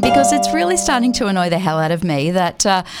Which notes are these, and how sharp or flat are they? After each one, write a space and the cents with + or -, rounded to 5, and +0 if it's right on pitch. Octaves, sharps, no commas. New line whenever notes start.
G3 +0 F5 +0